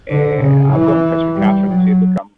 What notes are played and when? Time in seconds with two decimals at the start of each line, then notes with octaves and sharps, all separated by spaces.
0.10 D3
0.42 C#3
0.73 E3
1.36 G3
1.68 F#3